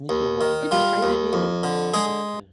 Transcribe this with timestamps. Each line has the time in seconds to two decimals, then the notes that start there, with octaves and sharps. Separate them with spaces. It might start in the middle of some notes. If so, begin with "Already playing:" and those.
0.09 D#2
0.41 D#3
0.71 G3 F4
1.03 D#2
1.33 F2
1.63 D3
1.94 G#3 G#4